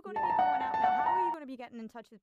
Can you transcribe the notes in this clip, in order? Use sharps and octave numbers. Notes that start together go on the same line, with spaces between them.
A5
A#5
A5
F#5
A5
A5
F#5
A5
A#5